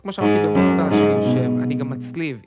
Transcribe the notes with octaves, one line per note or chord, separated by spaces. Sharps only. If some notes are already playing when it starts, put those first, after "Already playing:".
G#2
F#2
G#2
B2